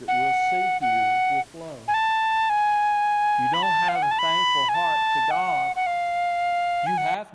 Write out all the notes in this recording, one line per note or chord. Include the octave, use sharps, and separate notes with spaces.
F#5
F#5
G#5
A5
G#5
B5
A5
F5
F#5
G#5
A5
B5
G#5
A5
F#5
F#5
F5
G#5
F#5